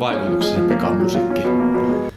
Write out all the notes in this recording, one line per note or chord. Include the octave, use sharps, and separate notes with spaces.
C#4
F3
G#3
F3
A#3
A#2
F#3
F4
C#4
B2
A#3
B2
G#3